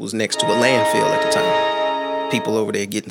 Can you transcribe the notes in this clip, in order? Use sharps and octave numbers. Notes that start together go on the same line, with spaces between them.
C#4 E4 G#4 A4 D#5 A#5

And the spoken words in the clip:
was next to a landfill at the time. People over there getting